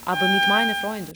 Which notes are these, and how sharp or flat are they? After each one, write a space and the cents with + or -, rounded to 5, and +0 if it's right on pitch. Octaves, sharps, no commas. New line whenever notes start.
G5 +30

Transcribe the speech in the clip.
aber mit meinen Freunden